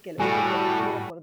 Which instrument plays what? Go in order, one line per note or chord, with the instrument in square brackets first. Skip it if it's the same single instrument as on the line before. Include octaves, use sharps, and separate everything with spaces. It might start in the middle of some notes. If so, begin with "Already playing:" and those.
[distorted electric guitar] A2 [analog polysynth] G3 F#4 [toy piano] G#5